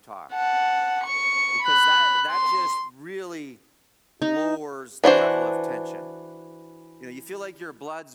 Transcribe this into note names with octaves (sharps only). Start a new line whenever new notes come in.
F#5 A5
C#6 C#7
B5 F#6
C6
D#4
E3 D4 F#4 C5